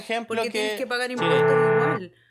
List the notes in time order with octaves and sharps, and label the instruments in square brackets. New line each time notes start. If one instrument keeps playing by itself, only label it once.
[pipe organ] C3 E3 D4 [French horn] A4